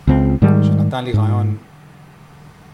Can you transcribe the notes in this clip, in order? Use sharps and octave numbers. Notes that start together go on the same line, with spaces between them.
C#2 C4
G#2 D#3 G3
G#2